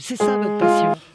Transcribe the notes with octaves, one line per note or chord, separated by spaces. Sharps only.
G#3 G#4
G#3 F4